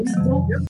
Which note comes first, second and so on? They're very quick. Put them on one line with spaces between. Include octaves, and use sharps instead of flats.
F#3 F3 D#3 C3 F2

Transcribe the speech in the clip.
Occident,